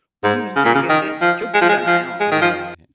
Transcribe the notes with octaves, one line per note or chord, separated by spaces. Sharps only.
G#2
C#3
A#2
C#3
D#3
F3
G#3
F3
G#3
F3
G#3
D#3
F3